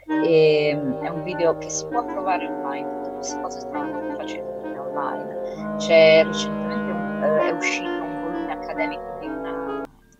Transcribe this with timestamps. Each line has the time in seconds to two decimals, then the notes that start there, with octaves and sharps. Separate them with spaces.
0.08 D#2 D#3 G3 D#4
0.99 D4
1.15 D#4
1.30 D4
1.90 D#2 C#3 F#3 B3 D4 D#4
2.05 E4
2.21 D#4
3.27 D4
3.72 D2 C3 F3 G#3 D4
3.81 D#4
3.91 D4
3.99 D#4
4.08 D4
4.19 D#4
4.63 D#4
4.87 D4
5.55 G2 D#3 G#3
6.92 F4
7.38 B2 F#3 A#3 D4 F4
7.60 F#4
7.82 F4
8.29 E4
8.75 D4
9.20 G2 E3 A3 C#4 D#4
9.65 G#4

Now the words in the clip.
E, mm, è un video che si può trovare online, tutte queste cose si trovano molto facilmente online. C'è recentemente un, eh, è uscito un volume accademico di una,